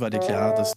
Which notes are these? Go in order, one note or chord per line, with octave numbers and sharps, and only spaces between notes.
F#3
G#3
A3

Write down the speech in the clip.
war dir klar, dass